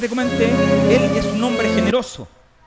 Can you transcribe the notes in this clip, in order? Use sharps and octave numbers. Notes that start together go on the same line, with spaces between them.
F2 C#3 G#3 C#5
C#5
D5
F2 F3 A3 C#5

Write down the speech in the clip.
te comenté, él es un hombre generoso.